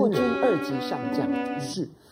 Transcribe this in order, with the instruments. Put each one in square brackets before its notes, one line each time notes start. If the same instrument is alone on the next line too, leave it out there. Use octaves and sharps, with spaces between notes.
[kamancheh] C#4 [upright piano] F#4
[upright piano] G4
C#5
D4
[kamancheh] B3
[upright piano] C#4
D4
C#4
[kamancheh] B3 [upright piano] D4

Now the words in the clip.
陆军二级上将。嗯、是，